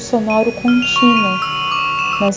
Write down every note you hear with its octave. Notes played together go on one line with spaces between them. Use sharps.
D#7
F6
F7
C#6
D#7
E6
D6
E7
E6